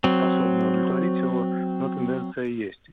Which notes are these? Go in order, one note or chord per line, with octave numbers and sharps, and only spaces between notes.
F#3 C4